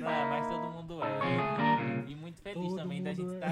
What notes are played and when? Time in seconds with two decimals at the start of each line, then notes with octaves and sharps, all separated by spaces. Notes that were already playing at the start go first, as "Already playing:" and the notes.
0.06 A#3 D#4 E4
1.01 C#3 D#4 A4
1.21 B2 F3 C4 G#4 C#5
1.38 C#2 A3 G#4
1.57 D#3 G3 A#3 D4 A#4 A#5
1.77 C2 A#2 C#3